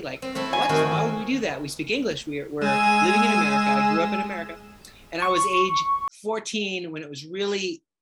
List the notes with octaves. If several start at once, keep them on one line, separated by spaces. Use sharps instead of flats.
C4
A3 C4 E4
G#5
D#3 C4 F#4
G#3 G#5 E6
C#6